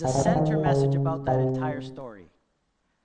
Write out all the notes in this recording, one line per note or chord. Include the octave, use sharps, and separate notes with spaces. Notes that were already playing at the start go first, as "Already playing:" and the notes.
C3
C#3
F3
D#3
C#3
C3